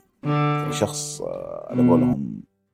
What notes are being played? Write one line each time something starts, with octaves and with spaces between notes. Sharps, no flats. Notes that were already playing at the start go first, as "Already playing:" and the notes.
D3
B2